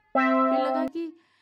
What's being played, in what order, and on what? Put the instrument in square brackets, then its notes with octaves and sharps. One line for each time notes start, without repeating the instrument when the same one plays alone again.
[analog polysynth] C4 E5